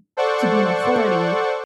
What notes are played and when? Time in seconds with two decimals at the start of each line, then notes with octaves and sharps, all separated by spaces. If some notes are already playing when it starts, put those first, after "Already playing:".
0.17 A4 C5 D5 F#5 C#6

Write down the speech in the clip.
to be an authority